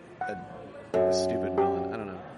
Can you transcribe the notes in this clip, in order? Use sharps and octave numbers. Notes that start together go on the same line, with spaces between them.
F#5
F#2 A4
G4